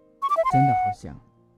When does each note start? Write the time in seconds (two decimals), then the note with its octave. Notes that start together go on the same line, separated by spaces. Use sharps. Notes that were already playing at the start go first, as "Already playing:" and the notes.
0.22 C#6
0.30 D6
0.37 E5
0.45 C6
0.52 F#5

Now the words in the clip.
真的好想